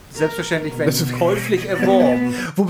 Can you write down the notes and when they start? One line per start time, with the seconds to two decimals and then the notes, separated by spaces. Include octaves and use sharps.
0.16 A#4
0.66 B2
1.77 B3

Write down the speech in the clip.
Selbstverständlich werden sie käuflich erworben. Wo,